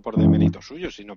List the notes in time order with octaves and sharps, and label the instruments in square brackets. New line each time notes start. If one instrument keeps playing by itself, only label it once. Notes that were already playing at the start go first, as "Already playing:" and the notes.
[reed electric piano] F#2 E3 G#3 C#4 E4